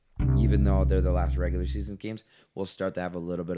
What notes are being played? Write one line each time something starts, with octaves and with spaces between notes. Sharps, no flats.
C2 D3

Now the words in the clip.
even though they're the last regular season games, will start to have a little bit